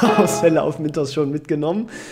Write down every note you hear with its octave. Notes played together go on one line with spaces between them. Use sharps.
A3 E4 G#4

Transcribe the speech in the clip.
Ausfälle auf Mintos schon mitgenommen.